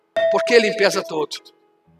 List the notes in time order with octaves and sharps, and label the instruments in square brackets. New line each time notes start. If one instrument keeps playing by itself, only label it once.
[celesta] E5